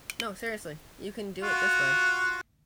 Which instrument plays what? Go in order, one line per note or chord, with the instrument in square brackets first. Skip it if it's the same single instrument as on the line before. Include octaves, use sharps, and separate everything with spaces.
[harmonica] F4 F#4